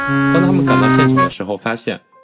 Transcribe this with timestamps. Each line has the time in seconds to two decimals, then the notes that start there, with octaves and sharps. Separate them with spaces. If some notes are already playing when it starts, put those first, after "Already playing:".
Already playing: C#4
0.08 C#3
0.67 C3 F4
0.82 D#4
0.97 D#4
1.17 C#5